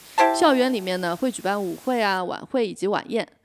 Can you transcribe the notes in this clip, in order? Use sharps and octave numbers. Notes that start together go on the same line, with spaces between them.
E4 G4 C5 A5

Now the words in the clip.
校园里面呢，会举办舞会啊、晚会以及晚宴。